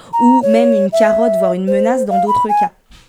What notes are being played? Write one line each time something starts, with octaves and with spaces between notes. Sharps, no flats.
A#5
C#5
E5
C5
F5
B5
G#5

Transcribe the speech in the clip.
ou même une carotte, voire une menace dans d'autres cas.